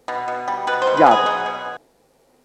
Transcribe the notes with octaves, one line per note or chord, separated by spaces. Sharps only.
B2
B2
G3
B2 B4
C5
B2
B4
F#3 G#4
B2
B2